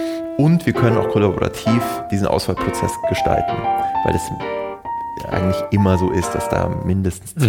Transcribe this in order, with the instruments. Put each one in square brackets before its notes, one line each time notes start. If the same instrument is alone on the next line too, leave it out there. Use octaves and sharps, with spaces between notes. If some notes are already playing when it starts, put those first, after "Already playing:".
Already playing: [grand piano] E4
[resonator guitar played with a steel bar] A#2 A3 C4 G4 [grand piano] F4
[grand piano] A4
C5
[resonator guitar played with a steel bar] A#2 G3 C4 E4 G4 [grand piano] E5
[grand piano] F5
[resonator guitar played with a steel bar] A3 C4 F4 A#4 [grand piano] C6
[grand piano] A#5
E5
G5
F5
[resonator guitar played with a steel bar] G3 A#3 F4
[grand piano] G5
G5
A5
[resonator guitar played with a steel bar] G3 A#3 D4 G4 A#4
[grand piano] A#5
[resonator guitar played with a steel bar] E3 G3 D4 A4
[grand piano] A5
A#5
A#5
[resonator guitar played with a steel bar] A2 G3 A#3 [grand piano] C6
[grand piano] A#5
C5